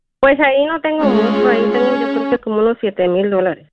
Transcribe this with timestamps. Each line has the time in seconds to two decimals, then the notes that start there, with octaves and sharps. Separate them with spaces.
0.99 G#3 A3 C#4 F4 G#4
1.70 C#4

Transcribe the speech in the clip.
Pues ahí no tengo mucho, ahí tengo yo creo que como unos 7 mil dólares,